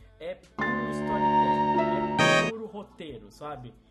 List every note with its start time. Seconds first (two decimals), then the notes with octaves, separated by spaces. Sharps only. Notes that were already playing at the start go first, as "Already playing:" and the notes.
0.59 D2 C6 A6
1.05 A#5
1.74 F4 E5
2.19 E1 E3 C#5 D#5 G5